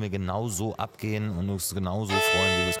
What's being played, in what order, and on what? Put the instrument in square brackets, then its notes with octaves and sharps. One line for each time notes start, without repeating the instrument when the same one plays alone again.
[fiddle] A4 E5